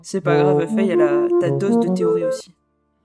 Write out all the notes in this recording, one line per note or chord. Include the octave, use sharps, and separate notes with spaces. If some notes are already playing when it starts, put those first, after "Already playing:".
D3
A3
F4
F4
F4
C#3
A#3
F#3
A4
C5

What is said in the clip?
C'est pas grave, Faye, elle a ta dose de théorie aussi.